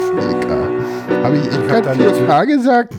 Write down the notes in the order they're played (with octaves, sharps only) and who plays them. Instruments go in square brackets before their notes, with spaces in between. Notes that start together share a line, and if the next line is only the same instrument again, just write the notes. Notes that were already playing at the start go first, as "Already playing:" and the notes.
Already playing: [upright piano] B1 [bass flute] F#4
[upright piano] B2 F#3 B3 D4
B1
B2 F#3 B3 D4
[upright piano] B1 [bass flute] G4
[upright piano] B2 F#3 B3 D4 [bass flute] F#4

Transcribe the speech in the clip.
4K. Habe ich echt gerade 4K gesagt?